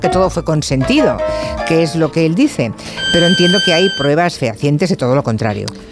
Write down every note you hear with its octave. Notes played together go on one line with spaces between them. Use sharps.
F#4 F5
D6
E4 C#5 E5
A#4 D#5 G#5 D#6
D#4 C5 E5
D5 F5 G#5 D6
G6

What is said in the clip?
que todo fue consentido, que es lo que él dice. Pero entiendo que hay pruebas fehacientes de todo lo contrario.